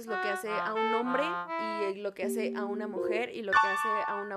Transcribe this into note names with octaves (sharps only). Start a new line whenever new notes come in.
F#4
F3
A4
F3
E4
A#3 G4
F4 F#4 A#4 C5
A5 C#6 D6 F#6 A6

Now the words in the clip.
es lo que hace a un hombre y lo que hace a una mujer y lo que hace a una